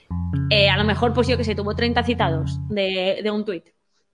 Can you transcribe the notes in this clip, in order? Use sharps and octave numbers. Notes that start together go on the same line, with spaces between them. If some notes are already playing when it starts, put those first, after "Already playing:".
F2
C#3
F2
F2
C#3
F2
F2
F2
F2
C#3
F2